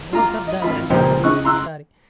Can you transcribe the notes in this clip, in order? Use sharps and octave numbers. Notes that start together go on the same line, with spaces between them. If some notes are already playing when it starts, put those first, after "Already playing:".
F4 A#5 D6
D#5
G#1 F4 B5
C#2 A#2 F3 G3 C5
C#3 D#5 C#6 F#6
C#3 A#5 C6 D6 E6 F#6